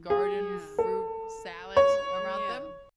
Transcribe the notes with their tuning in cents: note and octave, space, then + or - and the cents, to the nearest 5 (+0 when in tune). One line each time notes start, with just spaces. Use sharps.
G#4 -30
A4 +25
C#5 +5